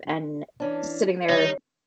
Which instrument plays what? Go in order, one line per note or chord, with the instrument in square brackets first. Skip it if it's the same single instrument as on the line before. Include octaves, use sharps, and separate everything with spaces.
[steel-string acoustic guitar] E3 C#4 D4
[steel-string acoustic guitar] D#3 G3 [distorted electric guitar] D#4 [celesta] C#5